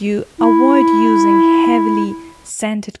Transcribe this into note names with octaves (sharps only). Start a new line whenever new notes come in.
E4